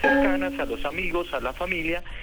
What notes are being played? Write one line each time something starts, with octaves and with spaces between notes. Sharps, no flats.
C#4 C5 C#5